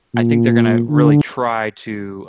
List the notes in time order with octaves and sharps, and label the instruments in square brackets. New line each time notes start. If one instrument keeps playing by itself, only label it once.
[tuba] A#2
D3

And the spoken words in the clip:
I think they're going to really try to.